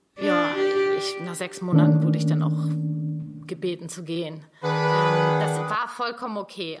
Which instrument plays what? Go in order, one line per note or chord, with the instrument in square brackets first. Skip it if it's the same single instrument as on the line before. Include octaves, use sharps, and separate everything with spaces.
[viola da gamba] D4
G4
[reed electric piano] D#3 A3 A#3 C#4 D4
[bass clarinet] D#3 [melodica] D4 G#4 F#5 [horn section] B4